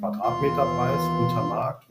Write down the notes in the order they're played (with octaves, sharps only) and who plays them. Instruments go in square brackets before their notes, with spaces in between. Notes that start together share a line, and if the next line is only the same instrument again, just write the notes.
[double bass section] D#2 E3 B3 [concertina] F4 C6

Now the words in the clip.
Quadratmeterpreis unter Markt.